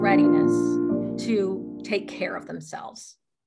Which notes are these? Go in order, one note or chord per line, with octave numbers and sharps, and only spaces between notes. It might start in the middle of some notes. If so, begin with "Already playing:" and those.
Already playing: A#1 A#2 F3 F4
D4
F4
A#1 A#2 F3
C2 A#2 F3 D5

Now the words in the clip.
readiness to take care of themselves